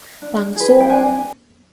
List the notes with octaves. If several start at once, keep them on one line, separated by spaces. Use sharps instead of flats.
D4
G#4 B4
G5
D4 G#5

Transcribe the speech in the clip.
langsung